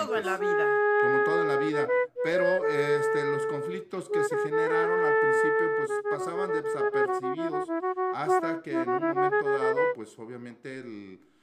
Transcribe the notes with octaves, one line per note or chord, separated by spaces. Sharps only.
A4
F#4
G#4
A4
B4
B4
C#5
A4
G#4
B4
G#4
A4
B4
A4
G#4
A4
G#4
G#4
F#4
G#4
A4
A4
G#4
G#4
F#4
F#4
E4
F#4
E4
F#4
F#4
F#4
E4
E4
F#4
E4
F#4
G#4
G#4
A4
B4